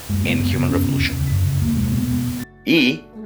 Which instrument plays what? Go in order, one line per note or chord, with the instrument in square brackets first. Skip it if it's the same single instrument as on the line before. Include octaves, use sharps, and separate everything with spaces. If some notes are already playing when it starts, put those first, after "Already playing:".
[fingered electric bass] F#2 G#3
C#3 B3
F#2 B3
C#3
F#2 C#4
C#3
E2
C#3
F#2
C#3
E2 A#3
B2 G#3
E2 B3
B2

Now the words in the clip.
en Human Revolution. Y